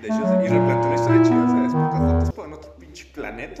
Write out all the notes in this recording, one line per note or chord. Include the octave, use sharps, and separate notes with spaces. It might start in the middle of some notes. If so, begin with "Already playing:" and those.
A3
F#3
A#2
E4
B3
D#3
E2